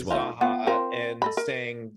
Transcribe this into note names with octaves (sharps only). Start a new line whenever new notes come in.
A3 D#4 F4
B3 F4 F#5
C4 F4 A#4
A4 D#5 B5
A#4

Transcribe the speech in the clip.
as with well. Zaha and saying,